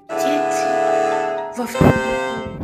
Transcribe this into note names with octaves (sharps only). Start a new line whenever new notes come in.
A2 D3 B3 G#4 E5
C3 C5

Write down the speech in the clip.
Και έτσι βαφτίζεται